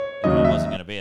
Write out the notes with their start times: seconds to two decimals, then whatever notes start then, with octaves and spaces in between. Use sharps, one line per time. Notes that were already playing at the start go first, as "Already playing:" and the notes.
Already playing: C#5
0.24 D#2 C#3 F#3 D#5
0.45 E5